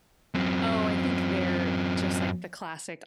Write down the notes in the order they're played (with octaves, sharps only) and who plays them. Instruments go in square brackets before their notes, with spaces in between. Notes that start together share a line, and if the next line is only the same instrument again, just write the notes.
[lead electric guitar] F#2 C4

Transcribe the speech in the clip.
Oh, I think they're just like the classic